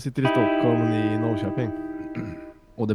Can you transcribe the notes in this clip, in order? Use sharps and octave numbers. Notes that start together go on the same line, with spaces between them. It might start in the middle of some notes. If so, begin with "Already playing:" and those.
D#4 E4 G4